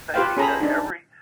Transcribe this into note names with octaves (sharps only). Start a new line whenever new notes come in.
F4 G4 B4 C5 F5 G5
C#4 G#4 A4 A#5 B5
D4 D#4